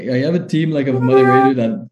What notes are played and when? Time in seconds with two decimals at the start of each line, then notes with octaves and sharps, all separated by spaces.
0.90 G4
1.00 A#4
1.09 G4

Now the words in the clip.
i have a team like of moderator that